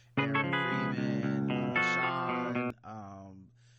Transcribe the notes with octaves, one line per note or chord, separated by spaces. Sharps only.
C#3 G#4 B4
A4 C#5
F3
G#4 B4
C#2
C#2
C#2
B2
F3 F#4 A4
F3
B2
B2